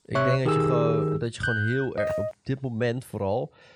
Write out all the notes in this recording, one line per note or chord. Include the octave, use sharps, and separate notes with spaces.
C3 C#5 E5 C#6 F#6
D#3 G4 G#4 E6
F#6 G6
D#5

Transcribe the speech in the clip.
Ik denk dat je gewoon, dat je gewoon heel erg, op dit moment vooral,